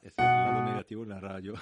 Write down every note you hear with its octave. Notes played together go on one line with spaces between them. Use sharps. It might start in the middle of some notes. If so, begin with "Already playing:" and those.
B2 F#5
B2